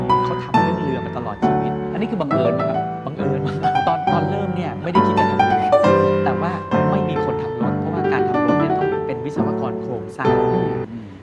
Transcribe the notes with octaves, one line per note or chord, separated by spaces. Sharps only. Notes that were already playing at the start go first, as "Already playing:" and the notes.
Already playing: C2 B2 F#3
B5
F#2 E3 A3 A5
D2 D3 F#3 A3 F#5
A2 E3 G3 E5
D5
E5
F#5
G2 D3 G3
F#5
G5
F#5
G2 D3 F#3 G5
G2 F#3 A3 B5
A5
G5
F#5
F#5
D5
G2 E3 G3 C5
F#2 D3 A3 C5
A4
G2 D3 A3
F#4
G4
F#4
D4
F#2 D3 A3 D4
E4
F#4
G4
A4
A2 F#3 A3
C2 B2 G3 A4